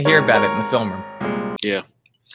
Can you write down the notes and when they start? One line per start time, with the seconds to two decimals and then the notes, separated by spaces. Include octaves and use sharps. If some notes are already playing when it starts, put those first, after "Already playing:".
0.05 G#1 G#2 G3 A#4 C#5
0.34 A#4 C#5
1.21 C2 A#2 G#3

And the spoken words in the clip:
hear about it in the film room. Yeah,